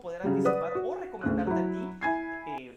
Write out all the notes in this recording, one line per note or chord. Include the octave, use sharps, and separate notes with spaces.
C#3 F#3 G3
B4 D5 F#5 D#6
F#4
D2 C#3 F#6
F#3 E4
E4 G#5 G#6 C7